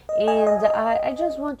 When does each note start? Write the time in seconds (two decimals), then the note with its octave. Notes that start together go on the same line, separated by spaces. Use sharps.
0.09 D#5
0.28 D#5 G#5
0.47 D#5
0.65 D#5